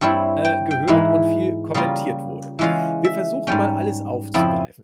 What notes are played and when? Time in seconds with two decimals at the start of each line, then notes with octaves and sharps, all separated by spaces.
0.01 G2 G3 C4 E4 C#5
0.45 G5
0.71 G5
0.87 G#2 E3 G#3 E4 F5
1.74 C#3 G3 A#3 F4
2.59 E3 G#3 C#4 F4 F5
3.05 E5
3.47 G#2 G3 C#4 G5
4.34 F2 C#3 F3 C4 E4